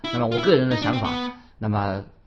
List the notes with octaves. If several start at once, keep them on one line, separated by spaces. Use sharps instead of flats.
E4
F4
E4
D#4
D4
C4
B3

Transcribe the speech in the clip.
那么我个人的想法，那么